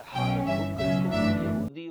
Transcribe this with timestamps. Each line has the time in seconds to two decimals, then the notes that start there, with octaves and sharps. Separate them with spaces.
0.14 B1 B2 F#3 C#4 G5
0.46 G1 G2 E3 E5
0.78 C#2 B2 F#3 C#4 E5
1.12 G1 F#2 E3 A3 D4 E5